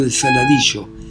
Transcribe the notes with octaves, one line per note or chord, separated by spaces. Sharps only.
G#5